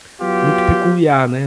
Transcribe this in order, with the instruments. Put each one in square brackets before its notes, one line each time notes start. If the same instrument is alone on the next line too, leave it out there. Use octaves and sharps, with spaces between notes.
[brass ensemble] F#3 B3 F4 G4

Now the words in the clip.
muito peculiar, né?